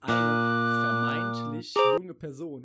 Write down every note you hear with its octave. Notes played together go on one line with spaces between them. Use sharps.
A#2 D6 F#6
G#4 C5 A#5 D6